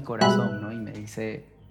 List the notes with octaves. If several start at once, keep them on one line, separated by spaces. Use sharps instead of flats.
B2 G3 G#3 B4 E5 F#6